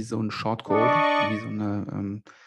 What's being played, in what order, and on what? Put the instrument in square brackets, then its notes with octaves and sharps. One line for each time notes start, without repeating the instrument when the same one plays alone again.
[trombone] D4 [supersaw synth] D5 D#5 C#6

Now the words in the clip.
so ein Shortcode, wie so eine, ähm,